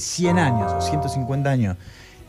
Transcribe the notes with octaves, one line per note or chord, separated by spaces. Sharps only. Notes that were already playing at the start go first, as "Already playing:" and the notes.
G2 G3 A#3 D#4 A#4
F2 G3 A#3 D#4 A#4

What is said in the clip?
100 años o 150 años.